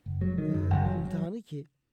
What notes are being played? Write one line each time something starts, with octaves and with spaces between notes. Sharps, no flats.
F#1
F#3
D#3
F#2
F#1
F#3